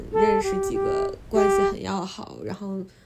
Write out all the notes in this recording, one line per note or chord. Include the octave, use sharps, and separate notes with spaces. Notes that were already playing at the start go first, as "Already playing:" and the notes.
A4
G4
G4
G4